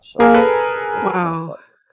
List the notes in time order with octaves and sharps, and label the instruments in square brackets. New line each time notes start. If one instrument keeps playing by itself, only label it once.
[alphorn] A#3 [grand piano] G#4 A#4
[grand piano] A4 B4